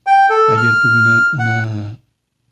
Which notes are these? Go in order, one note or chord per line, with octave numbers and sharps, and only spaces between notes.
G5
A4
F6
F#5